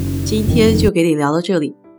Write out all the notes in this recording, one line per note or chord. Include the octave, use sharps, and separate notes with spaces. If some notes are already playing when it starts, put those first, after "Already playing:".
Already playing: F#1 F#2 D#3
F1 F2 D#3